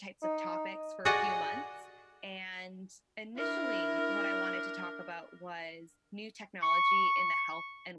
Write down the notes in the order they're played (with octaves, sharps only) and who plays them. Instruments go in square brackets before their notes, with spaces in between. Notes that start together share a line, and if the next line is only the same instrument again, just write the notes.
[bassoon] D#4
[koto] F#4 G#4 D5 D#5 F#5 G#5
[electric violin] D4 A#4 [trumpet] E4
[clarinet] C#6